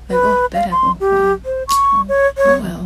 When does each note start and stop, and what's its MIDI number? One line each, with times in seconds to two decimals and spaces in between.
0.11 0.46 71
0.54 0.65 77
0.72 0.92 84
1.00 1.33 67
1.45 1.63 72
1.68 2.01 85
2.09 2.27 73
2.37 2.52 73